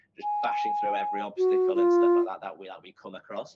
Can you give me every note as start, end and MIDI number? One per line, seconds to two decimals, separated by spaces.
0.23 1.23 80
1.37 1.74 66
1.74 2.20 65